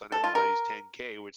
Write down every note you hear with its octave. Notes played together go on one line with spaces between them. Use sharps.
A4
F4
A#4